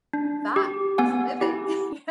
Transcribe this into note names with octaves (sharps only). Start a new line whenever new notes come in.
D4
G4
B3 F#5 G#5
E4 G4